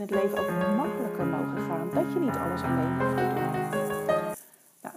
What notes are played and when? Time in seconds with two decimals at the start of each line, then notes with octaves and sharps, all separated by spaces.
0.12 G#3 C#5
0.37 C#5
0.48 F3
0.61 C#5
0.84 G#3
1.20 C#3
1.57 G#3
1.93 C#3
2.28 F1
2.64 C3
3.00 G#3 C5
3.18 F#4
3.36 D#3 F#4
3.54 F#4
3.72 G#3 C#5
3.90 C#5
4.08 F3 D#5